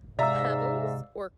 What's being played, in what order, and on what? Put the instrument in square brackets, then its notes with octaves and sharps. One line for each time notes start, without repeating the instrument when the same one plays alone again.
[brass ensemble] G#2 [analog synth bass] C3 [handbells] D5 F5 E6 [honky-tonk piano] E5 A#5